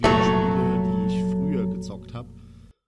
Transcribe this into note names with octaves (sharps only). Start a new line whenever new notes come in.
F1 A#2 F#3 A3